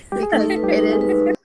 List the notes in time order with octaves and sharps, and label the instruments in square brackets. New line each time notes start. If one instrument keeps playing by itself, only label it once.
[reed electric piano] G4
G#4
[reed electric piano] A3 A4 [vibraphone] D#4
[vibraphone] B4
[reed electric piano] G3 G4
[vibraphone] D#4
[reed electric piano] G#3 G#4
[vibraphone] B4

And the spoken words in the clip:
because it is